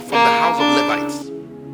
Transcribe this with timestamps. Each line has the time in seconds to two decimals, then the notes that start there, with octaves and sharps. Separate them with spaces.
0.12 A#3
0.58 D4